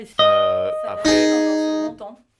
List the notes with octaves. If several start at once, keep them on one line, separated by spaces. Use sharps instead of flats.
D#5
D#4 G#4